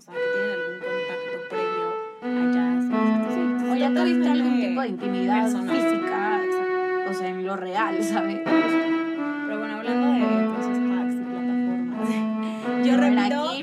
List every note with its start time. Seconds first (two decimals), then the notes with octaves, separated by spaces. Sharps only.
0.13 B4
0.82 B4
1.52 A4
2.22 B3
2.91 A3
3.26 B3
3.60 B3
4.99 B3
5.69 E4
6.03 F#4
7.77 E4
8.46 E4
9.16 D4
9.85 B3
10.20 A3
10.54 B3
11.23 B3
11.93 A3
12.62 B3